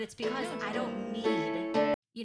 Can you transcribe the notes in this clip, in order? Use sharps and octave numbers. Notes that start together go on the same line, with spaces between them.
E2 E3 A3
G2 F3 A#3
A3 C#4 E4 A4 C#5
D3 A3 D4 A4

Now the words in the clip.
it's because No, I don't need you